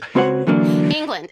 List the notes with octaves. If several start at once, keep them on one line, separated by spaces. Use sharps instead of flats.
C#2 C4 F#4 C5 C#5 F#5
D3 E3 F#3 A#3 D4